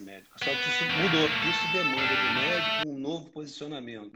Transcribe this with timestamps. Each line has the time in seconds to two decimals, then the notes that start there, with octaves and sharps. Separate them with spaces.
0.42 B3
0.90 A3 A#3
1.42 A4
1.99 G3 D4
2.37 A3